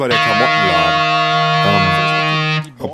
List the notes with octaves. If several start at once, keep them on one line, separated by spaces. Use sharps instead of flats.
D#3 F5 C#6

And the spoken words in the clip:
war der Klamottenladen. Ähm, Gab's da nicht auch die, die ob man,